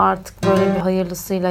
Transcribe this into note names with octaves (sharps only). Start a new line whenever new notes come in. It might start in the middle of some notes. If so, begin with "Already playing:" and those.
F3
G3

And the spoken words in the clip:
artık böyle bir hayırlısıyla